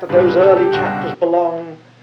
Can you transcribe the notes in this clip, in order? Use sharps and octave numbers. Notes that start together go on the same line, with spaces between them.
C#2 B2 G3 D4 B4
B4
A4
G4
C#2 B2 G3 D4 F#4